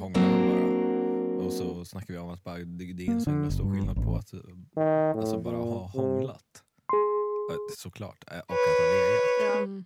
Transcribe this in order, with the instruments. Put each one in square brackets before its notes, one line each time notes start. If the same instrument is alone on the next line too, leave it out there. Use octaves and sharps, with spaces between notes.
[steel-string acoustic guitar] F#3 A#3 C4 D4 F#4 A#4
[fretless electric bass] A#3
D3
F#1
G2
G1
A1
[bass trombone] D#3
A2
A#2
C3
[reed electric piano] G#4 C6
[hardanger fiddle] B4 C#5